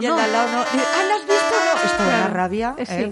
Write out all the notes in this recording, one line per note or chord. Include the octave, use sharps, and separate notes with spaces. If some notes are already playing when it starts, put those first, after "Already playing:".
C4 D4
D4
D#4
C4 D4
D4 E4
D4 E4
E4 F#4
D#4 F4
D#4 F4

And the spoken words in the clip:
Y el de al lado no. Ah, ¿la has visto? No. Es toda Claro. una rabia, Eh, ¿eh?